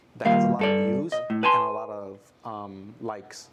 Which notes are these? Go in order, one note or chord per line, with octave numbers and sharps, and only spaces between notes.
D#2 A#2 G3 A#3 F5
G2 A4 D5
D#5
A2
B4 G#5 A5 C6